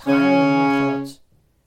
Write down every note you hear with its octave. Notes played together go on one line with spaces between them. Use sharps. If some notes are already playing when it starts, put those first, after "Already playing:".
C#3 C#4